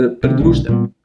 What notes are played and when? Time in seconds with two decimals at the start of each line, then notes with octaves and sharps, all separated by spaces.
0.24 C3 D#3
0.40 B1 B2 D3 G#3
0.69 A#2 G3 B3